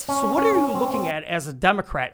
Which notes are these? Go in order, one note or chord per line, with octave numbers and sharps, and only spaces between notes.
C#4
C#4
C#4
C4
C4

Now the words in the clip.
So, what are you looking at as a Democrat?